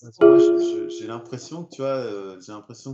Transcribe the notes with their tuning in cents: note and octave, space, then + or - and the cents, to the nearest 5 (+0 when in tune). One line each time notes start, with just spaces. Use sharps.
F4 -15 G#4 -5 E5 +10